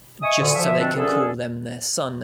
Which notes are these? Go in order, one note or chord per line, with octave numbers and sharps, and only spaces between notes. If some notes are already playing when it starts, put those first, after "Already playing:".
D#5 E5 G#5 C#6 D#6
D2 A#2 D3
F3 E5
B2 C4 D4
A#2 D3 C#4 G#4 A4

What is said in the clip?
just so they can call them their son.